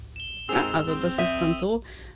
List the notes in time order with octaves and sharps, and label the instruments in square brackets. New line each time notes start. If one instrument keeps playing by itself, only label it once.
[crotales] E7 G7
[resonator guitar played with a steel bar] G#2 G#4 [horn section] D#3 C4 [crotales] E6 F7
[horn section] C4
[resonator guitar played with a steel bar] F2 [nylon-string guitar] E5 [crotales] D#6 D#7